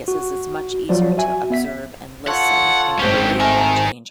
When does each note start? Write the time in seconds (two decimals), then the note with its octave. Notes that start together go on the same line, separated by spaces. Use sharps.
0.08 F#4
0.89 F3 F#3 D5
1.17 F#4 E5 G#5
1.50 B3 E5 B6
2.28 F4 A4 C#5 F#5
2.99 G#1 G#2 C4 C#4 G4
3.40 A3 D#4 A#4 G#5